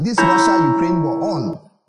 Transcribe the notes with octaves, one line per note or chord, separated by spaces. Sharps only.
C#4 E4 A#5 G6